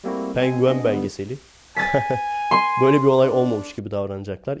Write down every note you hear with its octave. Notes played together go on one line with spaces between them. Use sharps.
G3 A3 A#3 C4 E4 F#4
G#3 C4 G#5
B3 D4 G#4 D#5
D3 G3 B3
G#5 A6 B6
C6
D4